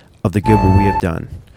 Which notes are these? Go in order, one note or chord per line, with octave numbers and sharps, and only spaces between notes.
A1 A5
D1